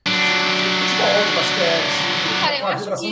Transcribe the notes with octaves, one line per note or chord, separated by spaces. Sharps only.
F#3 D4